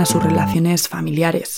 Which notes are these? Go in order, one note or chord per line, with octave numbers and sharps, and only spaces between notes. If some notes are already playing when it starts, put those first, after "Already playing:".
Already playing: A4 C5
A2
G2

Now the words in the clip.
a sus relaciones familiares.